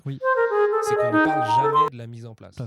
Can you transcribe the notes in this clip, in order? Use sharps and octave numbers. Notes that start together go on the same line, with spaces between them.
C5
A#4
G#4
A4
G#4
D#5
D#4
G5
A#5
A4
C6